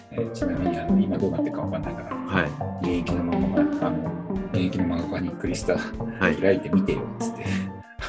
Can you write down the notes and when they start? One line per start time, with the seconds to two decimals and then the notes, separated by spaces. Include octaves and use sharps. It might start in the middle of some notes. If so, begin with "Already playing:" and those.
0.18 A#2
0.42 D4
0.66 F4
0.89 G3
1.14 A#2
1.38 D4
1.63 G2
1.86 F3
2.11 C4
2.35 D3
2.60 G2
2.84 F3
3.08 F2
3.32 G3
3.57 D4
3.82 D#3
4.06 F2
4.30 G3
4.54 A2
4.79 A3
5.03 D4
5.27 F3
5.52 A2
5.75 A3
6.00 A#2
6.25 A#3
6.48 D#4
6.73 G3
6.97 A#2
7.20 A#3
7.45 G2